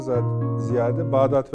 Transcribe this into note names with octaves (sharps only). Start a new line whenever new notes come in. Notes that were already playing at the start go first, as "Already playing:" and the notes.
Already playing: D#4
A#2
C#4
A#2
F4